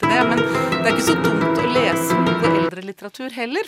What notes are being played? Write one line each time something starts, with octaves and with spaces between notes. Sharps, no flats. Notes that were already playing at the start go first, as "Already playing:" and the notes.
C3 E4
A#4
E3
A#4
E3 C4
F3 E5
E3 A#4
F3 A#4
C#3
E3 A#4
E3 E4
E4
E3 C4
E4
F3 E4
A#4
E3 E4